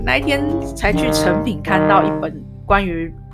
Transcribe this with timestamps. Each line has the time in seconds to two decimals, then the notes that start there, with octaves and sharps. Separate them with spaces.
0.19 C#3
0.94 D#3
1.67 D#3